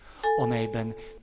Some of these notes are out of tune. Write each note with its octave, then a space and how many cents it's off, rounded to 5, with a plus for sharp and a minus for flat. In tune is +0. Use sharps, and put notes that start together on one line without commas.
A4 +0 G#5 +0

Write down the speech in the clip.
amelyben